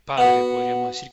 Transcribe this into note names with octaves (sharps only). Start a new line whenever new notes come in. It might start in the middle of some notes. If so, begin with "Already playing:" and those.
B3 F#4